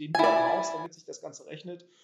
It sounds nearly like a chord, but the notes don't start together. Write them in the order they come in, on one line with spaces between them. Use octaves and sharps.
G#5 E4 D5